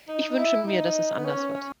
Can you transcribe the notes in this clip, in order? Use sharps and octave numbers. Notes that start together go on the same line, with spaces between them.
D#4
D#4
E4
D#4
B3
C#4
C#4